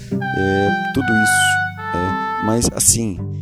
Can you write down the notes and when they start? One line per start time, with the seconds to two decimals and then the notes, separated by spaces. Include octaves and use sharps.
0.22 G5
1.01 F#5
1.79 A4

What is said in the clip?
é, tudo isso. É, mas, assim,